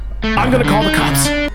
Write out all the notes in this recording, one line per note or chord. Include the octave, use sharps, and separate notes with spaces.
A3
B1
C#2
D3
D#4
D3
C#3
D4